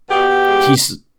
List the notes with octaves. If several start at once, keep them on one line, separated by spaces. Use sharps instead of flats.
B2 G4
B2
G#3